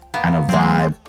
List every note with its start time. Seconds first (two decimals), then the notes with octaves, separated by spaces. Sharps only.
0.14 A#3 B3
0.49 F#3 G#3 A3 C4